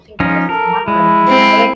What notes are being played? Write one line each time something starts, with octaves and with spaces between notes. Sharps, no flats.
F3 C#4 D#4
A4 A#4
G#3 E4
C4